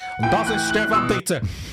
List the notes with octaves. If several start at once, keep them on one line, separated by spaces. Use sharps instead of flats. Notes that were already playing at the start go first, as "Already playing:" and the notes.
Already playing: F#5
A2 E3 G5
F#6
F#6
B2 E6